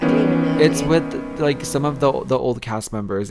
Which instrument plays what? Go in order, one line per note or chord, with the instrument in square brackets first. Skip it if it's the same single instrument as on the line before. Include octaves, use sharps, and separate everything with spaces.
[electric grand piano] D#3 E3 B3 C#4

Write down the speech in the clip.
I didn't even know, It's dude. with like some of the the old cast members.